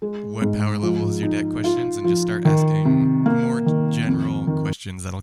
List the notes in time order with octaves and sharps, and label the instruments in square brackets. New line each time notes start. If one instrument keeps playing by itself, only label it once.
[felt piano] G#3
G#2
F3
D#4
F4
F3
D#3
C3
A#3
D#3
F2
D#3